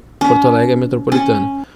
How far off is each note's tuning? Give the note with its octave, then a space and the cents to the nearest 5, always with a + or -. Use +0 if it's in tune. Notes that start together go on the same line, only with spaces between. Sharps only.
C#4 +40
C#4 -5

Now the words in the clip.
Porto Alegre metropolitana.